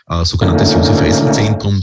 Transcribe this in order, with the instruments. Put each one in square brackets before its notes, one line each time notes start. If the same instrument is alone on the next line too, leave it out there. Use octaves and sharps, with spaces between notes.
[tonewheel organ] A#2 D3 A3 A#3 C#4 D#4